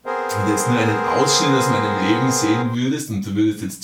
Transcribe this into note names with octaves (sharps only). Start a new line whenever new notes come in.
B3 C4 G#4 A#4 C5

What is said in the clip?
wenn du jetzt nur einen Ausschnitt aus meinem Leben sehen würdest und du würdest jetzt